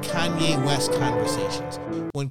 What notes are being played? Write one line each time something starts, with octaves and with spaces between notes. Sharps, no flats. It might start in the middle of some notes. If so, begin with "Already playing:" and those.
Already playing: G1 G2 D3
D4
C4
D4
E4
G4
A4
B4
E1 D2 D3 B4
A4
B4
C5
B4
A2 E3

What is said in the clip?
Kanye West conversations. When